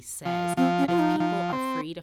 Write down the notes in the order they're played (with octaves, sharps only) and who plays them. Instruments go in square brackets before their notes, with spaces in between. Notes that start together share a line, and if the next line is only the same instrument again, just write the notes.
[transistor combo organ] F3
[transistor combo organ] F3 [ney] C4
[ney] C#4
[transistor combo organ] F3 [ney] F4
[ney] D#4
[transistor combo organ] F3
C4